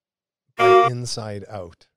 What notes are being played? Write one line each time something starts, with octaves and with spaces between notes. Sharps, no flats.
A#3 F#4